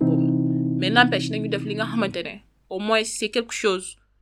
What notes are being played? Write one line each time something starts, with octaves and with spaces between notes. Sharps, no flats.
C3 E3 C4 D#4 E4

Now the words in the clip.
boobu noonu. Mais n'empêche nañu def li nga au moins c'est quelque chose